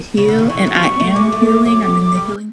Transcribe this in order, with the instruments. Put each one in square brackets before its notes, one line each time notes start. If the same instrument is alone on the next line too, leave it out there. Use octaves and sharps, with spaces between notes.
[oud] C#3
D3
D#3
[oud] E3 [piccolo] C#6
[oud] F#3
G3
A3
[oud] G#3 [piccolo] D6
[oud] A3
F#3
G3
G3